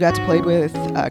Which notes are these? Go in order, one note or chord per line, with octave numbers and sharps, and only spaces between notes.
G#2 F#3 F#4
E3 C#4 E4
E2
E3 C#4 G#4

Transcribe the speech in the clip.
got to play with uh,